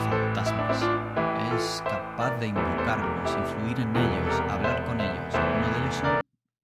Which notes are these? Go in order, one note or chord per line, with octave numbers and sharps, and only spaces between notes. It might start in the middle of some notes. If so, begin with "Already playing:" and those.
Already playing: A1 A2 E3
A4 C5
E4
D4
C4 E4
D4 F4
A1 A2 E3 E4 G4
F4 A4
C5 E5
A#4 D5
F1 E2 C3 E3 A4 C5
A4 C5
G4 A#4
E4 G4
E1 E2 C3 E3 F4 A4
A4
G4 A#4
C5 E5
C5 E5
F1 E2 E3 C5 E5
A#4 D5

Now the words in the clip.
fantasmas. Es capaz de invocarlos, influir en ellos, hablar con ellos. Algunos de ellos son